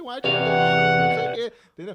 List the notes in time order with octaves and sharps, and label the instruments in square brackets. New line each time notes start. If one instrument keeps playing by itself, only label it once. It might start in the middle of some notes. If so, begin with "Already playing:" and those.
[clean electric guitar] E2 C3 F5 [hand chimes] G4 B4 D5 [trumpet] F#5